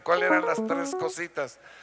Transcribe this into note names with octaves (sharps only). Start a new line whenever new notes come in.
G#4
D#4
A#4
A3
C#4
F#4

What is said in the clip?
¿Cuáles eran las tres cositas?